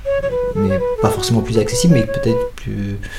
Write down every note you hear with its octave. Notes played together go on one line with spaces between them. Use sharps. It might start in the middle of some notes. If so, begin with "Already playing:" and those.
C#5
C#5
B4
A4
C#5
B4
A4
F#4
F#4
A4
A4
B4
C#5
C#5
B4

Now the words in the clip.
mais pas forcément plus accessible, mais peut-être plus,